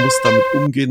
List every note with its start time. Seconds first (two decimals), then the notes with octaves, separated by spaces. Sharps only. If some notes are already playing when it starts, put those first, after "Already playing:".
Already playing: C5
0.25 C5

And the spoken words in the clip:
muss damit umgehen,